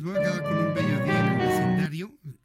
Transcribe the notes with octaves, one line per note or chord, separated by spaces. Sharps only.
D2 D3 F3 G#3 D5
G#2 F3 G#3 D5
A#2 G3 C#5
A#2 F3 G#3 G4
F#2 D#3 F#3 F#4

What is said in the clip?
Me voy a quedar con un bello día en el vecindario,